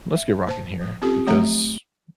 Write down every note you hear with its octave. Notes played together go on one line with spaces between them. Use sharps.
E5
A#3 C5 A5
F3
C4 C#4 F4 G4 A4
F3 F#3 A3 C#5 E5 A#5